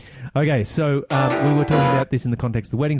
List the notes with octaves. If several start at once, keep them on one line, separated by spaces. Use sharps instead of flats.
F#3 A#3 D4
B2 D3 E4 G4
F2 A#3 C#4 B4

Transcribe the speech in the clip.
Okay, so um, we were talking about this in the context of the wedding.